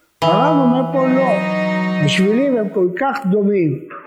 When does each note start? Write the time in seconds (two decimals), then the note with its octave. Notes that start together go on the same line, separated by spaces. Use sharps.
0.22 E3
0.94 F#3 D#4 D#5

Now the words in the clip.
הרב אומר פה לא, השבילים הם כל כך דומים